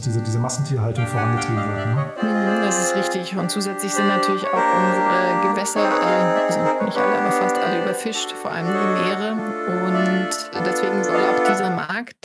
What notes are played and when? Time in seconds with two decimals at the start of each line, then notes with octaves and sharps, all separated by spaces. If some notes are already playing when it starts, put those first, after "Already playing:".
Already playing: D4 G4
0.97 D4 G4 F5 G5
1.16 F#5 G#5
1.36 F5 G5
1.56 D#5 F5
1.76 D5 E5
1.96 C#5 D#5
2.16 C4 F4 G#4 C5 D5
2.34 D#5
2.46 C5 D5
3.36 D4 G4
3.96 C5 D5
4.44 C#5
4.55 A#3 D4 G4 A#4 C5
5.75 C4 D#4 G#4 C#5
5.83 C5
5.90 B4 C#5
6.05 D#5 F5
6.35 D5 E5
6.50 A#4
6.65 A#4 C5
6.79 B4 C#5
6.95 B3 D4 G4 B4 C#5
7.55 C5 D5
8.14 D4 F#4 A4
8.66 D5
8.74 C#5 D#5
9.34 A3 D4 F4 A4
9.94 D5 E5
10.53 B3 D4 F4 A4
11.14 D#5 F5
11.44 E5 F#5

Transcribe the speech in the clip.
diese, diese Massentierhaltung vorangetrieben wird. Ne? Mhm, das ist richtig. Und zusätzlich sind natürlich auch unsere Gewässer alle, also nicht alle, aber fast alle überfischt, vor allem die Meere. Und deswegen soll auch dieser Markt,